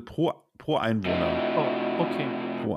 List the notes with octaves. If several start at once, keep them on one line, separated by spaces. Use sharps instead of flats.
C3 A3 D4 E4 F#4 D#5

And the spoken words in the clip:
pro, pro Einwohner. Oh, okay. Pro